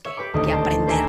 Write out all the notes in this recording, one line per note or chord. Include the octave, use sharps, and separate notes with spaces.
C#5 E5
G4 B4 B5 D6
D#1 D2 A3 D4 D#4 D#5
G4 C5 A5
B4 C5 D5 E5 G#5 A#5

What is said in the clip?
que, aprender,